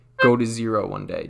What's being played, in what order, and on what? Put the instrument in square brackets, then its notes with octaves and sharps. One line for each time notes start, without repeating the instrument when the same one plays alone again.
[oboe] C5